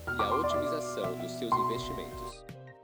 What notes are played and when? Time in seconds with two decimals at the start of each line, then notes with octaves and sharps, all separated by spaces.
0.07 B2 F6
0.19 D6
0.31 C6
0.44 D5
0.50 E5
0.55 B2 D5
1.03 B2 E5
1.20 E5
1.51 B2 C6